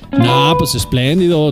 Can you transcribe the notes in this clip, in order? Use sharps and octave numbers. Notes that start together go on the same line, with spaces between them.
C#4
F4
B4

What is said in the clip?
no, pues espléndido.